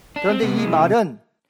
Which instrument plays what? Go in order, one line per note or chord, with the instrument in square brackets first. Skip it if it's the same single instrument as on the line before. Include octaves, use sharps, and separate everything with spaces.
[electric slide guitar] D4
C4
C3 B3
G#3
E3
A3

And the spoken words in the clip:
그런데 이 말은